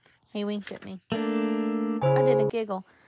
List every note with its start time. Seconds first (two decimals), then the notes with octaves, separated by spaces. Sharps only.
1.12 A3 A#3 D4
2.02 C#3 E4 C5 G#5